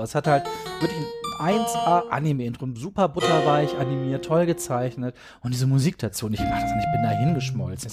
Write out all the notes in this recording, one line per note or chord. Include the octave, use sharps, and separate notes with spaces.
F4
A4
F#4
A#4
D6
A#3
A#3
C4 F4 F#4 A#4 D#5 B5
A#1 G#2 C#4 F5
D#3
C3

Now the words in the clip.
Es hat halt wirklich ein 1A Anime-Intro, super butterweich animiert, toll gezeichnet. Und diese Musik dazu. Und ich mach das und ich bin da hingeschmolzen.